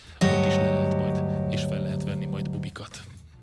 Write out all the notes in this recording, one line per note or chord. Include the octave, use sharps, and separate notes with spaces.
D2 G2 F#3 G4 C#5 D#5